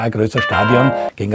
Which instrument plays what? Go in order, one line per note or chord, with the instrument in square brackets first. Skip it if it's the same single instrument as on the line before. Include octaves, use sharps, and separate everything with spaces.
[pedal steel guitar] D5
[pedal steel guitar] E4 A#4 C5 [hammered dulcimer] G5
[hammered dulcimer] F3 G#3 D5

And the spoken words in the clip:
ein größer Stadion, gegen